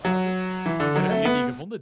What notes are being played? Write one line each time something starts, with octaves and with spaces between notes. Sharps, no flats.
F#3
E3
D3
F#3
A3
B3